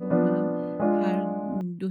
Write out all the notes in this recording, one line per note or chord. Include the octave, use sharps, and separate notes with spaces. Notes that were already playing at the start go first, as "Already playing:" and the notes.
Already playing: B3 D4
F3 B3 D4
G#3 D4 F4